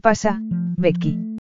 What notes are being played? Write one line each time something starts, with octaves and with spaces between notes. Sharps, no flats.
A3
F3
F3
A3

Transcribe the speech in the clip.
pasa, Becky?